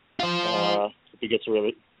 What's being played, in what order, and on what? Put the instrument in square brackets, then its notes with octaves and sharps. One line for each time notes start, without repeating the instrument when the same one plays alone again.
[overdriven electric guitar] F4 C5